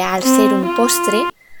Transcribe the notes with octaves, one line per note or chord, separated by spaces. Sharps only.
C4
F4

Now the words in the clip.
al ser un postre